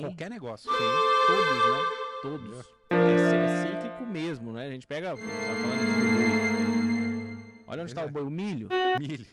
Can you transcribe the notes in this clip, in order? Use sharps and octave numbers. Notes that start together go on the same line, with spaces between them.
A4 C5 D6
F3 D4 A#4
E5
G#2 A3 A#3 C7
F#4